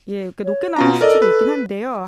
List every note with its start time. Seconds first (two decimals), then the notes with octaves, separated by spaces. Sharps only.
0.45 C#5
0.76 B2 C#4 F4 A#5
1.01 A4 A#4 D5 D#5
1.22 B4